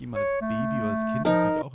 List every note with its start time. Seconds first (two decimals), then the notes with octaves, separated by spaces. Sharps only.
0.15 C#5
0.41 A3
1.25 F3 D#4 A#4